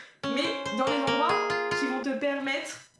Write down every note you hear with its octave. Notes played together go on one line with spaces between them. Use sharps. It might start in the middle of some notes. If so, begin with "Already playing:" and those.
C#4
C5
C5
A#3
A#3
G#4
F4
F4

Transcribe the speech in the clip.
mais dans des endroits qui vont te permettre